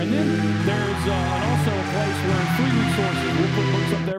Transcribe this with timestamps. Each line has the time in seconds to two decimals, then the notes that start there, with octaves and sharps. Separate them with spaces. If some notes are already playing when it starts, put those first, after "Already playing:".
Already playing: G#2 E3
0.17 G5
0.59 E2 B2 G#5
1.02 G#5
1.43 F#2 D3
1.85 G5
2.28 F2 C3 E3 F#5
2.69 F5
3.12 E2 C3 E3
3.52 B5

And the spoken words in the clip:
and then there's uh, and also a place where free resources. We'll put books up there